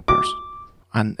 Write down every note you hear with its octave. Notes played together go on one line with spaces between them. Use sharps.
D6